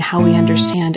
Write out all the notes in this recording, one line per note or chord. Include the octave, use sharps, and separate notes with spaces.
A2 E4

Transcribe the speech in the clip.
how we understand